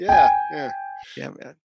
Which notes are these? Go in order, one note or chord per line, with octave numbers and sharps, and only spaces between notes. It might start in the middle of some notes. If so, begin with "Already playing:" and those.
G5 G#5